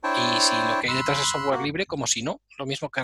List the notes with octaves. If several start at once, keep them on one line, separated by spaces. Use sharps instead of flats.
D4 E4 C5 C#5 G5 A5
B5 C6 E6 F#6
A#3 F#4